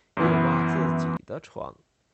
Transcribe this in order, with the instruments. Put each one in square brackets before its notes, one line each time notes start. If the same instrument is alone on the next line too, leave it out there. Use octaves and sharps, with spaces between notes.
[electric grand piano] F#2 E3 B3 E4
F#2 E3 B3 E4